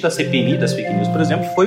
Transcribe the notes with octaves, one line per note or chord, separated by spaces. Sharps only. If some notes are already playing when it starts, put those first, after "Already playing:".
C3 F3 C5
D5
A#2 F3 F5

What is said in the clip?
da CPMI das fake news, por exemplo, foi